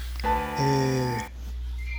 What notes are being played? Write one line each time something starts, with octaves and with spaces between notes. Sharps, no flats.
D2 B4 A5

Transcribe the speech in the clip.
É,